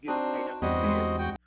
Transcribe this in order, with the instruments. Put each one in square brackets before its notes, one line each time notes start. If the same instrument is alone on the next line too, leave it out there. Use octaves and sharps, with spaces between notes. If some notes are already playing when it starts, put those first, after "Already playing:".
[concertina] C4 D4 [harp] D#4 F#4
[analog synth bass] E2 [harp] G2 [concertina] C4 F#4 D#5
[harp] G#3
[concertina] F#4 G5